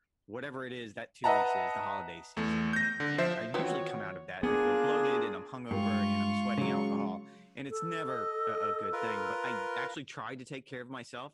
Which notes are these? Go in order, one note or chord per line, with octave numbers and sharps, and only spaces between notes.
B4 D#5 E5 F#5 A5 A#5
E2 A3
G6 A#6
D3
F3 C5 E5
D#3 E3 B3 C4 F4 F#4 C#5
A#3 B3 D4 F4 G#4
G2 G#3 F4 C#6
C#3 F#3
A4
D#5
F4 A#4 B4